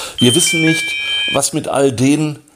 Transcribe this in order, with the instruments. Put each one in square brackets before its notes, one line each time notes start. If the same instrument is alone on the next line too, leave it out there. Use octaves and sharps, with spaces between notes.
[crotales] G7
D7
G#6
D#7
G7
D#7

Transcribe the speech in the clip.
Wir wissen nicht, was mit all den